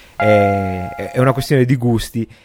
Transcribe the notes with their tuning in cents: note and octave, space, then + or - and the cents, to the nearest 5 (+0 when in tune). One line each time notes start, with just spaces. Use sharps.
F5 -10 G#5 -15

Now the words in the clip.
eh, è una questione di gusti